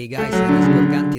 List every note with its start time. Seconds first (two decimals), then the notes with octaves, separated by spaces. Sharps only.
0.18 A3
0.33 F#3
0.48 D3
0.63 C#3
0.79 D3